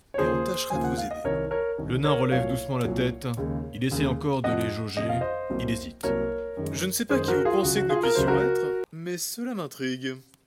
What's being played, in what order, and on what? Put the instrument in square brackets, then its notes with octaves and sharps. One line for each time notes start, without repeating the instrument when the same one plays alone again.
[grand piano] C#5
D#2 C#3 F3 A#3 G#4 C5
D#2 C#3 F3 A#3 G#5
F#5
F5
D#5
C2 C3 D#3 A#4 C#5
A#4 C#5
C2 C3 D#3
A#4 C#5
C2 A#2 F#3 C#5 F5
C2 A#2 F#3
D#2 C#3 G#3
D#2 C#3 G#3
F2 C3 F3 D#5 F#5
F2 C3 F3 D#5
F5
C5 D#5
C2 C3 F#3 A#3
C2 C3 F#3 A#3 A#4 C#5
F#2 D#3 G#3
F#2 D#3 G#3 G#4 C5
C5
F#4 A#4
F4 G#4
C#2 C#3 F#3 F#4
F#4
F4 G#4
A#4
C#2 C#3 F#3 C5
F#4 A#4